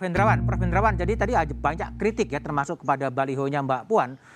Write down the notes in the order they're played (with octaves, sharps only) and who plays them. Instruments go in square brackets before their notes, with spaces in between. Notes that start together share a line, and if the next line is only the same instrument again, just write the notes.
[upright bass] B1 A#2